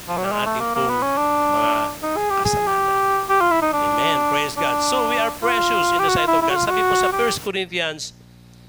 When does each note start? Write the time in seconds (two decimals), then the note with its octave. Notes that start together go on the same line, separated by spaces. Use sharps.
0.08 F3
0.17 F#3
0.25 G3
0.32 G#3
0.46 A3
0.60 A#3
0.75 A#3
0.89 B3
1.02 C#4
1.17 D4
2.03 D#4
2.17 G#4
2.30 G4
2.45 G#4
2.67 G4
3.29 G4
3.41 F4
3.51 E4
3.62 D#4
3.73 D4
4.57 D4
5.43 F4
5.99 G4
6.08 F#4
6.18 F4
6.28 E4
6.42 E4
6.50 F#4
6.56 F4
6.67 F4
6.70 F#4
7.13 G4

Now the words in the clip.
ng ating pong mga kasalanan. Amen. Praise God. So we are precious in the sight of God. Sabi po sa 1 Corinthians